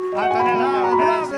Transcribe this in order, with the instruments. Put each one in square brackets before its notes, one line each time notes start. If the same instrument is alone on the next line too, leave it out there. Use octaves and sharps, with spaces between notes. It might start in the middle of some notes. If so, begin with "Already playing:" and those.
Already playing: [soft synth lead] F#4
[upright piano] D#5
F#5
G#5
B5
A#5
B5
A#5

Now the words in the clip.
Antonella Brave, brave!